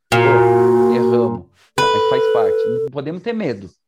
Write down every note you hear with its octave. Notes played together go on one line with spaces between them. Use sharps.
A#2 F#4
A4 B4